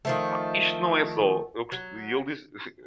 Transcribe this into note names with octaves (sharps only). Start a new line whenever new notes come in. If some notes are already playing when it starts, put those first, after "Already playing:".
D#3 F3 A3
F#3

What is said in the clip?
Isto não é só. Eu e ele disse.